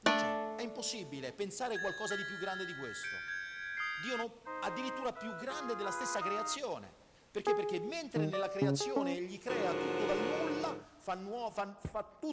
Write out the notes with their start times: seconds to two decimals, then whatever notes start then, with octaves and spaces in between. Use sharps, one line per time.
0.06 A3 D4 A4 D5
1.75 G#6 A6
2.11 F6 A6 B6
3.03 G6 C#7 D7
3.28 G6 G#6
3.77 D#6 F6 G#6 C7
4.46 D#4 C5
5.16 B4 E5
5.49 F4 G#4
5.84 B4
6.21 D#4 F5 D#6
7.47 G#4
8.16 D#3
8.33 D5
8.62 C#3
8.81 G#4
8.96 C#4
9.49 G#2 D3 F3 F#3 F#4 A#4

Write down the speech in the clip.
Non c'è, è impossibile pensare qualcosa di più grande di questo. Dio non, addirittura più grande della stessa creazione. Perché? Perché mentre nella creazione egli crea tutto dal nulla, fa, nuovo, fa, fa,